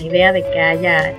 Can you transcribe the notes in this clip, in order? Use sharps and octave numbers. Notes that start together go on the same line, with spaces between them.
C#5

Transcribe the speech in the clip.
idea de que haya